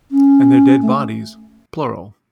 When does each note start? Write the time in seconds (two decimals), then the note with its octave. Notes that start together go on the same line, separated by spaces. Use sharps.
0.11 C#4
0.82 A3